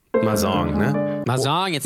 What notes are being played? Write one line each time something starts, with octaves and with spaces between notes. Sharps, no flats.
A3 C5
G#2
D3
G#3
D3 D5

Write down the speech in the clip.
Mal sagen, ne? Mal sagen jetzt.